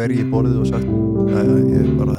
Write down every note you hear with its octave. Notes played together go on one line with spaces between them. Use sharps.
C3
C2
G3
A2
G3
C3
D2